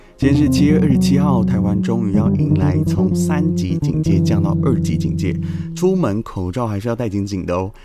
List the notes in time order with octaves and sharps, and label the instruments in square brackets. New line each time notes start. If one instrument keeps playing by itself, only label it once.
[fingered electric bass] E2 C3 D4
D4
C4
F#3
F#3
G3
F#3
F#2 D3 G#3
G3
D#3
D#3
D3
D#3
E3
F#3
F3
E3
D3
D#3
F#2 D3 E3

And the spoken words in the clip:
今天是七月二十七号，台湾终于要迎来从三级警戒降到二级警戒，出门口罩还是要戴紧紧的哦。